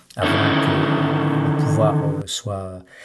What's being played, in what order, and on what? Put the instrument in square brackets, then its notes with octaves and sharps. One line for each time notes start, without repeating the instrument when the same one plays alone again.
[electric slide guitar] D3 D#3 C#4 E4